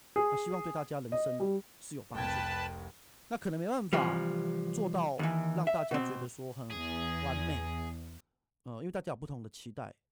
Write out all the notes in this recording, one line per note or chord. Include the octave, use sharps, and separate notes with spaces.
G#4
D#5
G3
F1 C2 B4 G5 A5 G#6
C3 E3 F3 G3
D#2 E3
E5
B2 C4
E2 G#4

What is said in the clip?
那希望对大家人生是有帮助的。那可能没办法做到让大家觉得说很完美，呃，因为大家有不同的期待。